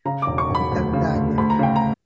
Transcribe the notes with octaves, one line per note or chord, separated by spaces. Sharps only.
C#3 A#5
D6
E1
C#6
E1 B5
D2
C#3
D2
D2 B5
A#5
C#3 G5
A#5